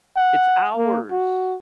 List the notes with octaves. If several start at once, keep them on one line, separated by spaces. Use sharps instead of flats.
F#5
A#3
F#4